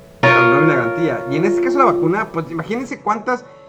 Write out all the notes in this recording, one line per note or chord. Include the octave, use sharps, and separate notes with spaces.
F4 A#4 C#5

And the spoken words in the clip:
pero no hay una garantía. Y en este caso la vacuna, pues imagínense cuántas,